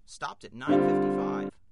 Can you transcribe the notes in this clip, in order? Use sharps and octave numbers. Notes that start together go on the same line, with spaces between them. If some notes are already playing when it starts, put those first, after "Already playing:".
D3 G3 C4 F4